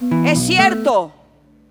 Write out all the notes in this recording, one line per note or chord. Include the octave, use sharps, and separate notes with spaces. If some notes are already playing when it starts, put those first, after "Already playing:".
Already playing: B3
E3
B1
A3